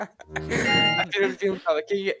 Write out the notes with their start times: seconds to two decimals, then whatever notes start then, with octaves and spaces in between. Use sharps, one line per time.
0.24 D#2
0.65 A#2 D#3 G#5 F6 A#6 C7 F7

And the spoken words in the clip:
a Fernando perguntava, quem é?